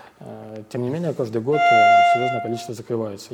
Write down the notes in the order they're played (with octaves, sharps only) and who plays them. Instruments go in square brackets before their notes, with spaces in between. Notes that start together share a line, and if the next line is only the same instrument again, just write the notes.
[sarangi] F5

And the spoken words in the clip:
Э, Тем не менее, каждый год э, серьезное количество закрывается.